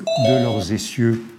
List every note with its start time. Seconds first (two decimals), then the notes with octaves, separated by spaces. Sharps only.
0.07 E5
0.16 F5
0.25 C#5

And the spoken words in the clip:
de leurs essieux